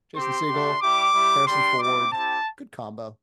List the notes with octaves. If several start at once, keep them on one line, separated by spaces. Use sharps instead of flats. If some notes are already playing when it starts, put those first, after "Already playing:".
C4 G4 C6
A3 D4 G4
G3 E4 G4 D6
G3 E4 G4
G3 D4 G4 C6
G3 C4 E4 D6
C4 E4 G4 A5